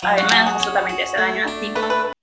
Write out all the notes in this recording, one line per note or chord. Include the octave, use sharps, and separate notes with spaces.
F#3 F4
F#4
F#4 G#4
G#4
C#4
F#4
A3
D4
A3 B4
A4
B4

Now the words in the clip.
Además, eso también te hace daño a ti.